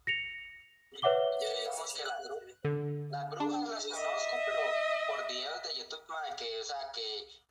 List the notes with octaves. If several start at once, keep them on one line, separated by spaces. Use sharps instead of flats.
A#6 C#7 F7
B4 C#5 E5 F#5 D6 G7
F#6
D3
D4
D#5 E5